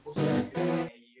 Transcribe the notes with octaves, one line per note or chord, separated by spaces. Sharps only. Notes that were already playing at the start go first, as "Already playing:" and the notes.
G2 A#2 D3 B3 D#4
E3 F3 B3